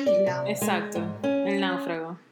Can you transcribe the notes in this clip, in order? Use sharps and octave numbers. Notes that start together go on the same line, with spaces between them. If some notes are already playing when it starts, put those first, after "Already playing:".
D5
C3
G#3
G#2
C#4